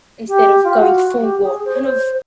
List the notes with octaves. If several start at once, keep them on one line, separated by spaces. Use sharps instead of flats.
G4
F4
F#4
G4
G#4
C5
C#5
C5
C5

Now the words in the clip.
instead of going forward kind of